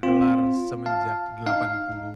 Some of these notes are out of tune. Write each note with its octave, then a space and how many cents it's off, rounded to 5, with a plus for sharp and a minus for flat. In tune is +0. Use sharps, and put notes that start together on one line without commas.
C4 +5 F4 +5
F5 +0 A5 +0
D#4 -15 F5 +0